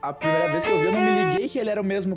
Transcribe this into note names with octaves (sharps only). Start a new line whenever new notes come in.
D#4
A4
F#4